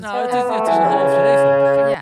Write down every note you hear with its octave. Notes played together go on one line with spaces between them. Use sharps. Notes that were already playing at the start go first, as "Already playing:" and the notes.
B3
B3
A3
E3
C#3